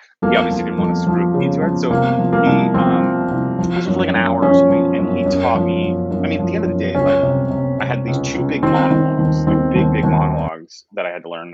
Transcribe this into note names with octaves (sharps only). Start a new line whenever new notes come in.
F2 A#3
F3
F2
F3
C#3
F3
C3 A#3
F3
A#3
C2
F3 C4
F3
C2
F3
F#2
F#2
F3 C#4
F3
F#2
F#2
F3
F#2
F#2
F3
F#2
C#2 C#4
C3
C3
C3
C#2
C#2
D#3 C4
D#3
D#2
D#3 C4
D#2
D#2